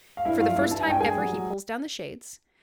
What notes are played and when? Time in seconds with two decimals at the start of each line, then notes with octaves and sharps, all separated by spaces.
0.17 F5
0.25 G2 E4 E5
0.40 G2 F4 F5
0.56 G2 E4 E5
0.71 E3 A5
0.81 G#5
0.86 G2 G5
1.01 G3 G#4 G#5
1.17 F#3
1.33 F#3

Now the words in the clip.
For the first time ever, he pulls down the shades,